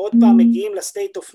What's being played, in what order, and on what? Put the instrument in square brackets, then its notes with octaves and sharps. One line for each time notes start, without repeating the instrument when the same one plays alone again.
[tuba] A#3